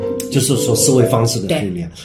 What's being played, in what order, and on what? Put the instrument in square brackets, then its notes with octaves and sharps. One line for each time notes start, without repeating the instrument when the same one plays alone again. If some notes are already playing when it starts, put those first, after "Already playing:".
Already playing: [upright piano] G2 B3 A#4 C5
C4
G3
D3 A4 B4
G2 A#4 C5
C4 D5 E5